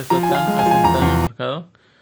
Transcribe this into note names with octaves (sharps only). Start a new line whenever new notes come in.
F3 A#5
G#5
F3 F5
G#3
G#5
F3
G#5
E2 A#5
E2